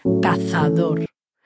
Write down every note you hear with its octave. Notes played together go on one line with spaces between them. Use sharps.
A2 F#3 A3 C#4
E3 A3 C#4